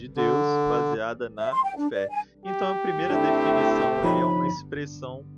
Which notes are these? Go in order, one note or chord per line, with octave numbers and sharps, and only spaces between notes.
D3
E5
C6
G5
D4
D5
G#5
G4
A3 C4 D4 E4
F3 D#4 C#5 B5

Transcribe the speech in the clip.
de Deus, baseada na fé. Então a primeira definição aí é uma expressão